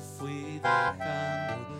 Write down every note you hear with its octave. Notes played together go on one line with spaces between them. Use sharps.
B4 C5 F5 G5 G#5 C6
E5 G5